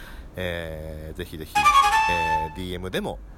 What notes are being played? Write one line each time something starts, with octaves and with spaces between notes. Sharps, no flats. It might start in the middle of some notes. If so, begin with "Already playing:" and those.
G#5
D6
C#6
G#5
A5